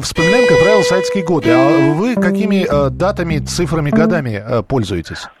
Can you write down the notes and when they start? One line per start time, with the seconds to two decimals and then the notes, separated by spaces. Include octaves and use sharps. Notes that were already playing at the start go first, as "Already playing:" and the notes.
0.17 B4
1.43 E4
2.17 G3
2.72 C2
3.30 C2
3.93 A3